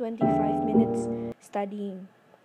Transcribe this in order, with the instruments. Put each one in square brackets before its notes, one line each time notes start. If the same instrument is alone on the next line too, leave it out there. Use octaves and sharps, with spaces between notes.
[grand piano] E2 D3 G3 E5 G5
A#2 G3 A#3